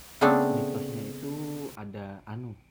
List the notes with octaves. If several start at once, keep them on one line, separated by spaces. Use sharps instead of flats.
C#3 A3 B3 C4 D4 A4